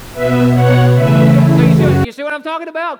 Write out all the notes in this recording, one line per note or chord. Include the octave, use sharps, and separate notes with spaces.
B2 B3 B4 E5
C#5 F#5
C#3 E3 A3 B4 E5
E4
F#2 C#3 F#4